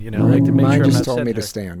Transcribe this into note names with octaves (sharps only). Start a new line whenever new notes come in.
A#2 E3 C4 C#4 E4